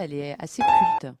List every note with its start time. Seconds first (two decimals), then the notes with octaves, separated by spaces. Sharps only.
0.61 G#5
0.68 A5